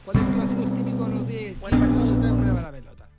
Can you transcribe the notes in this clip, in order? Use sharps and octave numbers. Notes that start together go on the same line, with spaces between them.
B2 G3 C4
A#1 B3 C4 D4